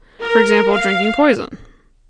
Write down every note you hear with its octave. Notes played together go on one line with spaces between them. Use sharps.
A#4
F5